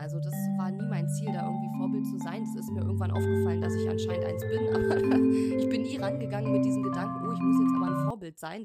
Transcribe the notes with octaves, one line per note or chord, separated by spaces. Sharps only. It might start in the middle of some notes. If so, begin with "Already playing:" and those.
Already playing: D3
G3
D3
A3 G5
C4
A3
G2
A3 G4
A2 A4
A2 C5
A4
A3
G4
C4 A4
C4 C5
C3 D5
C4 D5
D6
F3 C6
D6
C4
C6
D6
C6
D3 C6